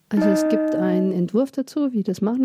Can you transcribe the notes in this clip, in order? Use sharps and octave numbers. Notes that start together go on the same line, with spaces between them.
D#4 D#5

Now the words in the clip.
Also es gibt einen Entwurf dazu, wie das machen.